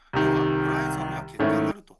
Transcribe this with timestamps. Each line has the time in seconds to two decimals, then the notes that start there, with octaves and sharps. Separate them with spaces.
0.13 C2 C3 D#3
1.39 G#2 D#3 A3 C#4 E4